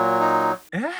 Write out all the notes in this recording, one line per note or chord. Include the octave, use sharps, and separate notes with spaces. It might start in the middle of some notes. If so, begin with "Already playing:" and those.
Already playing: A#2 F#3
D#4